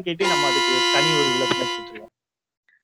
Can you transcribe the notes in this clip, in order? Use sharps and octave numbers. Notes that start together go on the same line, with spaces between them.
F4 B5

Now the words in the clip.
கேட்டு நம்ம அதுக்கு தனி ஒரு விளக்கமே கொடுத்துருவோம்.